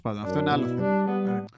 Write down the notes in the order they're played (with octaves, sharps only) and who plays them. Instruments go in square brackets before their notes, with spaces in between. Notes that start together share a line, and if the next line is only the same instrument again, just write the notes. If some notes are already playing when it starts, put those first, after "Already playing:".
[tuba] F#2 [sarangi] D4
[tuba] B2 [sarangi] E4
[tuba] G3 [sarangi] D4
[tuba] G3 [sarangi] B3